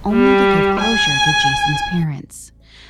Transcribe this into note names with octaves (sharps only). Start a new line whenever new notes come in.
G3
G#5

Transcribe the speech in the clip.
only to give closure to Jason's parents.